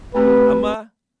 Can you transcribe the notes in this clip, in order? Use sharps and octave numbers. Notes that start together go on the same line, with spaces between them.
A3 C4 G4 B4